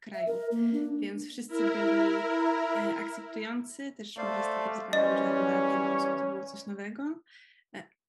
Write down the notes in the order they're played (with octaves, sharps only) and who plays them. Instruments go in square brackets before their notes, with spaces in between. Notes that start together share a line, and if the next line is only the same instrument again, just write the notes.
[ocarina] E5
A#4
A#3
D4
[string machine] E4 A#4
[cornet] A3 [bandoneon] C5 D5 F5
[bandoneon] E3 G3 [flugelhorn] C#4 [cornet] C5 [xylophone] D#5
[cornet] C#5